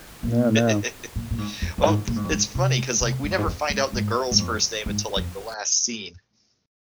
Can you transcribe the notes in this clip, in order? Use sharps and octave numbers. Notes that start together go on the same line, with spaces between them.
A#2
A#2
A#2
G#2
F2
F2
G#2
A#2
G#2
F2
G#2
C3
C3
G#2
F2
G#2
F2
G#2
G#2
G#2
F2
G#2
F2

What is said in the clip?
No, no. well, it's funny because like we never find out the girl's first name until like the last scene.